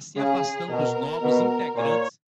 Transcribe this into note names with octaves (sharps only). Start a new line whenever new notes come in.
C#3 G#4
B2 A#4
B2
A#2 C#5